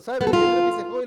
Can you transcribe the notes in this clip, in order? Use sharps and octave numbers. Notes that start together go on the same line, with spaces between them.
B3
A4
F4